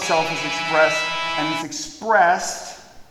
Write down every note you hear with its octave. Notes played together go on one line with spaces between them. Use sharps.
E4 G#5